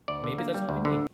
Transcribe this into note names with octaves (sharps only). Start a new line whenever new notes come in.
D2 D5
D3
A#3
G3
D2
D3